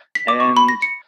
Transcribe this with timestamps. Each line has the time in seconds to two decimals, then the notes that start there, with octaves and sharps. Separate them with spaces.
0.15 B6
0.28 D6
0.40 C#6
0.57 B5
0.68 A#6
0.82 C#7